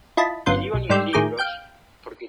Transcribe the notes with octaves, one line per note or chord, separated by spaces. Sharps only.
E4 F4 D#5 A5 B5
G1 F#2 B3 F4 C6 G6
B1
G#2 G3 D5 G5 C6 E6
A2 D#3 G#4 A#5 D6 G6
F5 G5 G6 D7